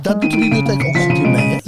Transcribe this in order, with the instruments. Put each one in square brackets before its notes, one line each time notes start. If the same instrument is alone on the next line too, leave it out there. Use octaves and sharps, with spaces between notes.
[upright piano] G#3
D#3 D#7
D7
D#3 D#7
C#3 D7
C#3
C#3 C#7
F3 B6
C#3 D#7
G#3 D7
C#3 D#7